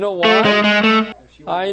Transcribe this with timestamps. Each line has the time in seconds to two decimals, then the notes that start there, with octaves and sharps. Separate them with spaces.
0.25 A3
0.45 G#3
0.64 G#3
0.83 A3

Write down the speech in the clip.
know why? I